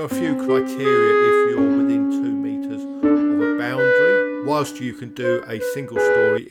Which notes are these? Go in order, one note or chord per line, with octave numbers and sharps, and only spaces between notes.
C4
G4
G#4
C#4
D4 A4
A#4
B4
C5
B4
G#4 B4